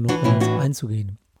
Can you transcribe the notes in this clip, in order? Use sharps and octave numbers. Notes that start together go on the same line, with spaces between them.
E3 D4 F#4
A2 C#4 E4
E3 D4 F#4